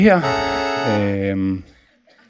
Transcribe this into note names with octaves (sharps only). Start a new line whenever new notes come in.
C#4 G#4 A4 E5 F#5 A#5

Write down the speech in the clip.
her, øh,